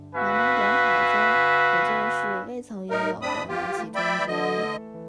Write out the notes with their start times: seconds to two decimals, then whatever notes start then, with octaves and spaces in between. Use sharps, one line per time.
0.15 F#4 B4 E5 F5 G#5
2.90 D#4 A#4
3.22 C4 D4 B5 D#6
3.48 F4 G4
3.95 D5 E5 G5 B5
4.27 D3 D#5